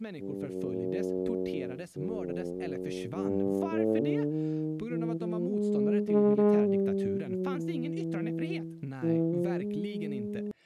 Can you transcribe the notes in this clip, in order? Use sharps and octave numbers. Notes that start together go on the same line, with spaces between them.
G2
F#2
F#2
F2
F#2
G2
A2
D3
D#3
E3
F3
G#3
G#3
G#3
G3
F#3
E3
E3
F3
G#3